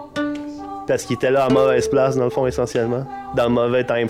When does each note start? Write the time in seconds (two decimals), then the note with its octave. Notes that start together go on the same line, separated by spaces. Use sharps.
0.16 D4
1.50 A3